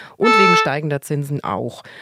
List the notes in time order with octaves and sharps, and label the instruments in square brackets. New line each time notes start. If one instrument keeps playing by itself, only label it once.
[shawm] A4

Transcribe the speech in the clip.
und wegen steigender Zinsen auch.